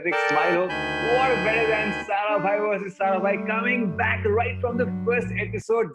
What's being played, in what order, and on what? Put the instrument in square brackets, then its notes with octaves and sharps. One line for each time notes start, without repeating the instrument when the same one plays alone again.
[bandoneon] A4 A#4 D5 G5 A5
D2 D#3 G#5 B5 G6
D4
[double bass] G3 A3
F#2
G2 F#3
A1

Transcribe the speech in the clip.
पे एक स्माइल हो what better than Sarah Bhai versus Sarah Bhai coming back right from the first episode.